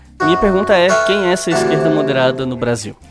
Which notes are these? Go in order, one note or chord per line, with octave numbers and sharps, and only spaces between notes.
F#2 F#4
A4 B4 C#5 E5 F5 G5
D2 C3 E3 F#5 A5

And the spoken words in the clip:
minha pergunta é, quem é essa esquerda moderada no Brasil?